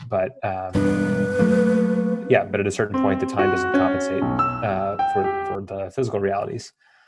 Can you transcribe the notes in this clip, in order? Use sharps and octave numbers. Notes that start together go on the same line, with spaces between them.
E1 G2 D4 B4
F#3 A3 A#3
C4
F#4
C#4
B1
E6
G5
G4